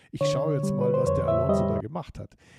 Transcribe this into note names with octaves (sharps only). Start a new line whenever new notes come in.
D3 C#5
G3
B4
C5
F2 C#5
E5
G3 D#5